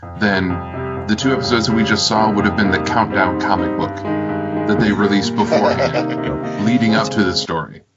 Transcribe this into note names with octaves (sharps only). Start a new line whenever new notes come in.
F2
C3 G3
F2
C3 G3
F2
C#3 G3
F2
C#3 G3
F2
C3 G3 A#3 D#4
F2
C3 G3 A#3 D#4
G#2
G3 C4 D#4
G#2
G3 C4 D#4
G2
D#3 G#3
G2
D#3 G#3
A#2
G3 A#3
A#2
G3 A#3
C3
D#3 A#3 D#4
C3
D#3 A#3 D#4
C#3
G#3 C4
C#3